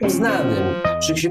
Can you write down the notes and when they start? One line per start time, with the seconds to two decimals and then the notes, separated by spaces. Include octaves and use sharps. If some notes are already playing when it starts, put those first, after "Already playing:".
0.03 D#1 C4 C#4
0.28 F3
0.85 E2 D#5